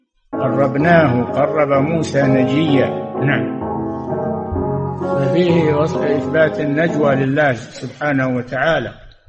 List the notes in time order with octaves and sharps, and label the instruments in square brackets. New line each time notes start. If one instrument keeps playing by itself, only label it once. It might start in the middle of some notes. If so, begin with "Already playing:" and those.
[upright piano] A2 E3 A3 C#4
F#2 E3 C4
G#3 C#4 G#4 D#5
F#2 E3 A3
G#2 D#3 G#3 C4
D#3 A3 C#4 F#4
C3 E3 A3 C4 F#4
E2 C3 E3 A3
F#2 D#3 A3
F#2 C#3 G#3
F#3 C#4 F#4 C#5
F#2 C#3 F#3
F#2 D#3 G#3 C4
G#3 C4 D#4
D#3 F#3 A3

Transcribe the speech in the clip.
قربناه قرب موسى نجيا. نعم. ففيه إثبات النجوى لله سبحانه وتعالى.